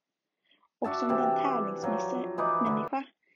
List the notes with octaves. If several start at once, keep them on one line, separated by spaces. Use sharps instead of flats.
D4 F#4 E5 A5
C3 E3 D4 G4
F3 F#3
E3 D#4 B4 D5
D3